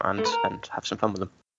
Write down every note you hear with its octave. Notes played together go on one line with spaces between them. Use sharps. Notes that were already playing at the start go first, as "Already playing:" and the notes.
A3
B4
A#4